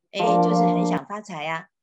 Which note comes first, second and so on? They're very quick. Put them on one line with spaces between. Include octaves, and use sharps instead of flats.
F3 A#3 D4